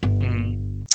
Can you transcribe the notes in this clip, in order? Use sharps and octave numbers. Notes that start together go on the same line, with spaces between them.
G1